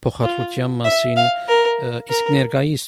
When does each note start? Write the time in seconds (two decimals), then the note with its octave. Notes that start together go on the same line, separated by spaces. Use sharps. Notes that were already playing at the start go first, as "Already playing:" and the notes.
0.23 F4
0.85 E5
1.17 F5
1.48 A#4
2.10 A#4